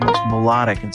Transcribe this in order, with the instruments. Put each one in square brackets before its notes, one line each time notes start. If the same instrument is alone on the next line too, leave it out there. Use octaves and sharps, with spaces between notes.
[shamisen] G#3
A#4
F4